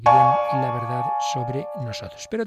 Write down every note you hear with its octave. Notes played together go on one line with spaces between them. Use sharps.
D5 F5 G#5 A5 C#6